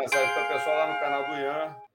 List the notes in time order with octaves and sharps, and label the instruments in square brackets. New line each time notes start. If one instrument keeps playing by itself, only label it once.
[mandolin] G#4 C6 [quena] F5 [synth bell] G6 D7